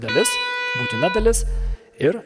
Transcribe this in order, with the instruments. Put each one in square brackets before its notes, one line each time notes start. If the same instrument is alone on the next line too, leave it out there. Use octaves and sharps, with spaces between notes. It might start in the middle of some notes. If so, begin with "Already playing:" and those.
[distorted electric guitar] B4
[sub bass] F1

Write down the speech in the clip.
dalis, būtina dalis ir